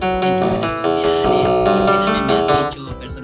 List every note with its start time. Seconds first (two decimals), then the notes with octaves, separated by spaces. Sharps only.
0.02 F#3
0.22 F#3
0.42 A1
0.63 E3
0.84 E2
1.04 E2
1.25 B1
1.45 B1
1.66 G2
1.88 G3
2.07 A3
2.29 E2
2.48 D3